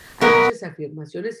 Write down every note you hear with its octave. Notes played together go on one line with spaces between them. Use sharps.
B2 F#3 B3 A#4